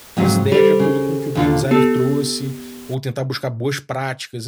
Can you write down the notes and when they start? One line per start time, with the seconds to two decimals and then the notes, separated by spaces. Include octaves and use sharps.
0.17 F2 G#2 F#3
0.52 G3 G4 A4 C5
0.80 C#3
1.35 D#2 D3 F4
1.71 B3 G4 A4